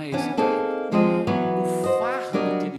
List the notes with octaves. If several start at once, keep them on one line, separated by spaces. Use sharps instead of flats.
E3 B3 C#4 D4
A#3 C4 D#4 G#4 A4
D#2 F3 G#3 C4 G#4 D#5
E3 F#3 B3 C#5
F#4 C5 D#5
F#3 G3 D4 A#4 C#5 D#5